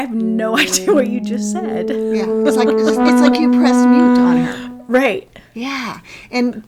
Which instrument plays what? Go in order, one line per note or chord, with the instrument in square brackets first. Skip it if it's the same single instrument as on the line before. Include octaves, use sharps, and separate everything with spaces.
[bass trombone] F#3
G#3
A3
A3
B3
B3
B3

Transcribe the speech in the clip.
have no idea what you just said. Yeah, it's like it's, it's like you pressed mute on her. Right. Yeah, and